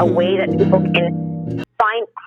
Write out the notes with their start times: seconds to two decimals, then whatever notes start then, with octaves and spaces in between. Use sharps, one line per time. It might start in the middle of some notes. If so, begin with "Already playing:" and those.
Already playing: A#2 G3 C#4
0.47 G2 E3 A#3 E4
1.46 A#2 A#3 C#4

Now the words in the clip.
a way that people can find,